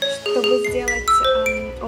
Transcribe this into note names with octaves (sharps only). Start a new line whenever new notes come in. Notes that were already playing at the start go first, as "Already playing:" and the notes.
C#5
G#4
G#4
C7
B6
E6
C5
D7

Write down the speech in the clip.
Чтобы сделать эм,